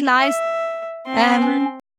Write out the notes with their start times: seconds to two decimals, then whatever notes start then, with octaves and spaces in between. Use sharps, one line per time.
0.20 E5
1.06 C4 C6
1.42 C#4